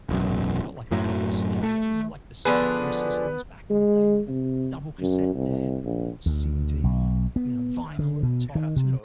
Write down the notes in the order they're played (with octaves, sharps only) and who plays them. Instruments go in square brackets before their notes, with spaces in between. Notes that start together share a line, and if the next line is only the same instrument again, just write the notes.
[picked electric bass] E1 B1 F#2
F#2 A2 F#3
A3
[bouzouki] D3 F3 G#4 [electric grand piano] B3 B4
[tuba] G#3
C3
F#2
C2
A#1
[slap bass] D2
B1
B3
D3
B2
D#3
C3